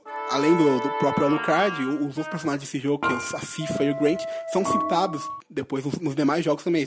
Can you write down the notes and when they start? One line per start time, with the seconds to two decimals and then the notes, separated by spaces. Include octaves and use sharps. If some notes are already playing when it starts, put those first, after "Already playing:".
0.06 D4 E4 A4
1.27 F#3 G#3 A#3
2.17 D#4
3.03 C6 F6 D7
3.60 E5
4.65 D#4 C#6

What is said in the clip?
além do, do próprio Alucard, os outros personagens desse jogo, que é a FIFA e o Grant, são citados depois nos, nos, demais jogos também.